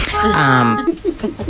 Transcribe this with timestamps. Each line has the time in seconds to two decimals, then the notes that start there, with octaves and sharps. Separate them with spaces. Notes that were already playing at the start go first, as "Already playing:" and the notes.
0.13 G#4